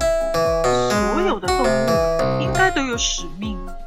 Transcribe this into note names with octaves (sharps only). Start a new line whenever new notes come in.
E4
E3
B2
G#3
F#4
C3
E3
C2
F4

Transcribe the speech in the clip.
所有的动物应该都有使命，